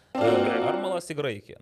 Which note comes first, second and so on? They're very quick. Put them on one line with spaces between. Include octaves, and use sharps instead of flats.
C4 D4 F4 A#3 F#4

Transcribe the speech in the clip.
E, Taip. Armalas į Graikiją.